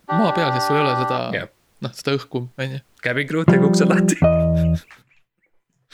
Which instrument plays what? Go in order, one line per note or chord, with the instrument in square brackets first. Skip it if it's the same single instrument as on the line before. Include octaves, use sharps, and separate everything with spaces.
[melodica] D4 G4
[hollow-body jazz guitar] F3 G3
E2 D#5